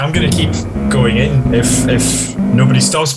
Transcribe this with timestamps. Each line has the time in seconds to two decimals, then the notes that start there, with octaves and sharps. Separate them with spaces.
0.14 D1 F#2 F3 A#3
0.74 C#2 G#3
1.45 A1 C3 G3 B3
2.38 G3 B3